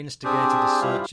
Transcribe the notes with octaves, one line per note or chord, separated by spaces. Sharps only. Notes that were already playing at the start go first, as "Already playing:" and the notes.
C4 D4 G4 G#4
G3 E4 F4